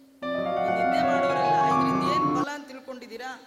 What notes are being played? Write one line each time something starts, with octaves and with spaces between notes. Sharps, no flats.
F2 D5
F#3 D#5
F5
F#3 F#5
F#3 F#5
F2 F5
E5
C3 C#5
F#3 F#5
D#3 G#5
D#3 G#5
C3 C#6
F2 D6
F#3 C#6
F3 C#6
D3